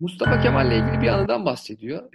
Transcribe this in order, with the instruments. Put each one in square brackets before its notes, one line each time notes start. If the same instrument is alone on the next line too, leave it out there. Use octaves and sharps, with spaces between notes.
[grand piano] F1 F#6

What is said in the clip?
Mustafa Kemal ile ilgili bir anıdan bahsediyor.